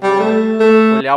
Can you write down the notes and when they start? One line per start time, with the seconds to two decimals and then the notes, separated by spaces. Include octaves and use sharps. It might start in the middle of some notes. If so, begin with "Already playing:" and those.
0.03 G3
0.20 A3
0.60 A3